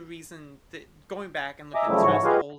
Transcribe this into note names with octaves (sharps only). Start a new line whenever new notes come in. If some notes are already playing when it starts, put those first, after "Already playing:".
D#5 E5 G#5 A#5 D6
F#2 C#3 F3 G3 A3 E4
G#2 E3 F#4 C#5 C#6
F4 G4 G#4 B4 D#5 F5